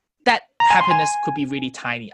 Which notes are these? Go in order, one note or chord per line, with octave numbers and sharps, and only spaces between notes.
A#5
G#5
C6
G#5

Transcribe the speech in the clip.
that happiness could be really tiny.